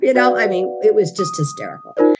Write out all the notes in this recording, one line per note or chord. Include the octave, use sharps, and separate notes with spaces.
F#4 B4 D5 F5 F#5
D#6
D#4 F4 A#4 C5 D5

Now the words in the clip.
You know, I mean, it was just hysterical.